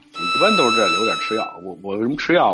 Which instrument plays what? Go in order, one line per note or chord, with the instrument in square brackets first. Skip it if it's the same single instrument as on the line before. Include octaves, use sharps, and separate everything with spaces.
[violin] E6